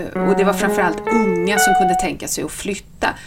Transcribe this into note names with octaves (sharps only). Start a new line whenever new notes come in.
F#3
G#3
A4
F#5